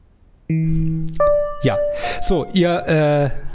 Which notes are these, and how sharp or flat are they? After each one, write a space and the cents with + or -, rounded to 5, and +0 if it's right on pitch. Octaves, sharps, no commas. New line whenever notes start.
E3 -45
D5 +0
F5 +30